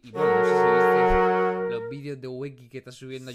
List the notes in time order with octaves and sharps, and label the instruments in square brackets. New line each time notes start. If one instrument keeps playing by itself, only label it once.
[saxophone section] F#3 [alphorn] A4 [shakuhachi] A#4